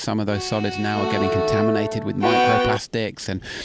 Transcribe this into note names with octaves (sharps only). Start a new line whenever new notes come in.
F#4
A3
B3 F#4 G5